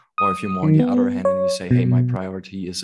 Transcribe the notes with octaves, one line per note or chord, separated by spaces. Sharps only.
D#6
D#3
B3
C#5
B2